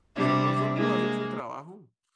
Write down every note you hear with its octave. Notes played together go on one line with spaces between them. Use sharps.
C3 G3 D4
G#3 A#3